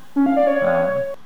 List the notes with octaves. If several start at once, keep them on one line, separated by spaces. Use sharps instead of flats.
C#4
F5
D5
C#5